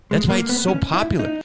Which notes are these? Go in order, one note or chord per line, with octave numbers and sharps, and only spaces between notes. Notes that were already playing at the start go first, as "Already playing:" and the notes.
G#3
A#3
B3
C#4
E4
D#4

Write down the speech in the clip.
That's why it's so popular.